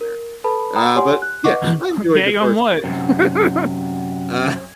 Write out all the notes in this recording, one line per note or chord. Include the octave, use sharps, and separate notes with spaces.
A#4
A4 B4 A5 B5
G5 A#5 B5 D#6
G4 C#5 F#5 G#5 C6
F#6
B4 D#5 F#5 C#6 D6
F#2 C3